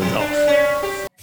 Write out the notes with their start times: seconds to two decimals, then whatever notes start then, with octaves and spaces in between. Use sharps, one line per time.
0.01 B2
0.19 D4
0.48 C#4
0.83 G4